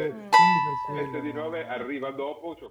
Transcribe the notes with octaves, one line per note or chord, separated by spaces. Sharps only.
A5 B5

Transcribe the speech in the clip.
eh, quindi per quello... 7 di 9 arriva dopo, cioè